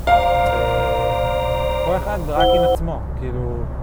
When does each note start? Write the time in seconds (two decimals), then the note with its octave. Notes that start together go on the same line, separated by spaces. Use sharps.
0.07 C5 D5 F5 A#5
2.36 E4 C5 F#5 G7